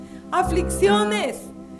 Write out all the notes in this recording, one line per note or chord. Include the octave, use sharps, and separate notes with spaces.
C2
G#3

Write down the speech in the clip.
aflicciones.